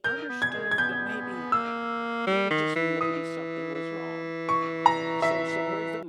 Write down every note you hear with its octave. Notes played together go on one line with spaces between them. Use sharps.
A#4 G6
B3
G#6
G#3
G#6
B3 G6
A#3 E6
G3
D#3
E3
E3 D#6
E3
C#6
A#5
E3 E5